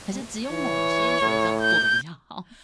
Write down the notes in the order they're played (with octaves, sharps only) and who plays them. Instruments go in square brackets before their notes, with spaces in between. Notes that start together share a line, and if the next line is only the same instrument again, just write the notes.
[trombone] E3 [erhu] C#5
[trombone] A2
[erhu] G6